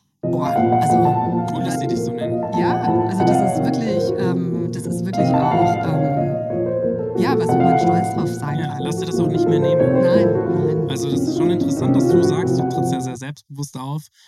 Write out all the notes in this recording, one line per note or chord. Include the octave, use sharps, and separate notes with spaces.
C3 F3 D#5
F5
A#2 F3 F#5
F#5
A#2 F3 F#5
A5
A#2 F3
F5
C3 D#3 F5
F5
A4
F4
A#2 F3 F#4
A#4
A#2 F3 D#5
F5
A5
A#2 F3 A5
F#5
A2 F3 A5
C3 F3 F#5
D#5
F5
C#5
C3 D#3
A2 F3 C5
A#4
F4
F#4
C3 F3 A#4
A#2 F3
A#2 F3
F5
C3 D#3 D#5
F5
A5
F#5
A2 F3 F5
F5
F5
C3 D#3 C#5
C#5
F5
A#2 F3 D#5
A#2 F3 C#5
C5
A#2 F3 A#4
A4
A#2 F3 F#4
A4
C3 F3 F#5
F5
F#5
A2 F3
A#2 F3
A2 F3 F#5
A2 F3 A4
F#4
A#2 F3 F4
D#4
F4
A2 F3 A4
C5
C3 D#3 C#5
C5
A2 F3 A#4
A4
F#4
A2 F3 F4
F#4
A#4
A4
A2 F3 F#4
F4
C3 D#3 C#4
D#4
F4
A2 F3 D#4
C#4
C3 D#3 D#4
C#4
F4
A2 F3 F#4
C3 F3
F#5
C3 F3